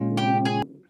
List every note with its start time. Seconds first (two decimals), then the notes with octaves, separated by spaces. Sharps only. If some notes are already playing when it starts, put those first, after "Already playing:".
Already playing: A#2 G#3 C#4 F4
0.17 G4 G5
0.45 G#4 G#5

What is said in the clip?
うん。